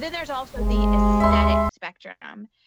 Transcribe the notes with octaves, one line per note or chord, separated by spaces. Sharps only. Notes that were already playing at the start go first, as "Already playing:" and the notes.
G1 C3 G#3
D2 E5 C6